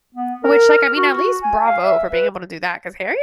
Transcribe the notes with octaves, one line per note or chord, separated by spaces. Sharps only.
B3
A#4
F6
F#4
F#4
G#5
F5
E5
B4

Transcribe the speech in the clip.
Which, like, I mean, at least bravo for being able to do that because Harry